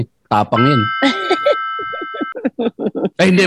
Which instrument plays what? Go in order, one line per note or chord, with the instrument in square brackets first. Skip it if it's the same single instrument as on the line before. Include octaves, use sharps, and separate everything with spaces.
[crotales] E6 G6 C7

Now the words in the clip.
eh. Tapang yun. Ay, hindi.